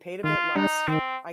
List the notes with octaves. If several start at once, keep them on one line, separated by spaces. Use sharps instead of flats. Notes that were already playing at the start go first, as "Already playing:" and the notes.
D#3 F4
G3 D4 D#4
D#3 C4